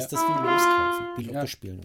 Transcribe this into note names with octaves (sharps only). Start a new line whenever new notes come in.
E4
F4